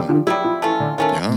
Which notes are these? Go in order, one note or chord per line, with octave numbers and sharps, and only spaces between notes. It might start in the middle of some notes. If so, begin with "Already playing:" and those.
Already playing: G3
F3
F#3 G3 B3 E4
F3
E3 A3 C#4 F4
D3
D#3 A3 C#4 F4